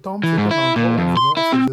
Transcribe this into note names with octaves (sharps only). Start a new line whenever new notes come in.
E3
G#2
E4
A#2
F2
C6
E4
C4